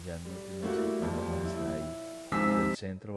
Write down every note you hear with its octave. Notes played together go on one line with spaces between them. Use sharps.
G3
G3 A3 A#3 E4 F#4
F2 A#2 G3
E4
G#2 C3 F3 G#5 E6 B6